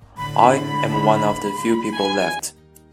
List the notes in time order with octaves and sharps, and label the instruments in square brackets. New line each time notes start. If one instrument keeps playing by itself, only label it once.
[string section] A2 D3 [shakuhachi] B5
[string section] G#5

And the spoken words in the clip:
I am one of the few people left.